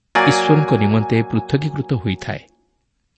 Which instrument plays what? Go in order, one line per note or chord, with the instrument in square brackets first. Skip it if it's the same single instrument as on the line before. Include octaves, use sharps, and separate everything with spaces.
[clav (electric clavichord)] F#3 A#3 D5 [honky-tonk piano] G#5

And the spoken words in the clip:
ଈଶ୍ୱରଙ୍କ ନିମନ୍ତେ ପୃଥକୀକୃତ ହୋଇଥାଏ।